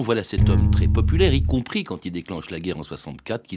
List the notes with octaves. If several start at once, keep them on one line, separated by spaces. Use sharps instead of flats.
D#1 G#2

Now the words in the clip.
Voilà cet homme très populaire, y compris quand il déclenche la guerre en 64, qui